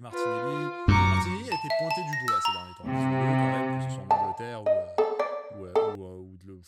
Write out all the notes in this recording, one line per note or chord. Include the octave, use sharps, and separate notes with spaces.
F4 B4
F4
F#2 A#5 C#6 D6
A5
E5
A5
A#6
E6
A#5
C3
A5
D#5
A4
D5
A4